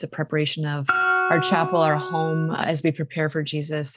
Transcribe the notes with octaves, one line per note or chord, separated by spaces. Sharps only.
F#4 F6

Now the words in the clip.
the preparation of our chapel, our home uh, as we prepare for Jesus.